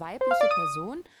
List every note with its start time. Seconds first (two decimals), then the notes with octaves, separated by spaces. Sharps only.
0.21 C5
0.31 F5
0.41 D5
0.51 D#6